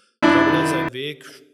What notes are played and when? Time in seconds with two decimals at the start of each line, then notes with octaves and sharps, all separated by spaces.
0.22 F#2 D4 E4
0.49 D#3